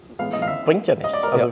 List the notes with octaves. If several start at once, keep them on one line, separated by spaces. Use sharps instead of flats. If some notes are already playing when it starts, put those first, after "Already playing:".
A2 E3 G#3 B3 F5
D#5
F5
E5
D#5
D5
A#4